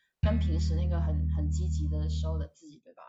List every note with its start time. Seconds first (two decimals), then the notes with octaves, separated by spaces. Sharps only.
0.23 D#2 G3